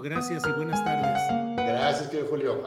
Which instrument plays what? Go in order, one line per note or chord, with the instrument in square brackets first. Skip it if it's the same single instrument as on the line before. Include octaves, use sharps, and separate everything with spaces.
[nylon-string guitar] B3 [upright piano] D#6
[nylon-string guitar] A#4 [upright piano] F6
[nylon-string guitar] G#3 [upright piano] G#5
[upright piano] F#5
[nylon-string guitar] C#3 [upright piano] F5
[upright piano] F#5
[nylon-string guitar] A#3 [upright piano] F5
[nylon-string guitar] B4 [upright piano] F#5
[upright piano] F#5